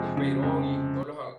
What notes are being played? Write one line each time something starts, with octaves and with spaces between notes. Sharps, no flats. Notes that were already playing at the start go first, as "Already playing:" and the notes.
Already playing: F2 C3 F3 G#3
C#3
F2 C3 F3 G#3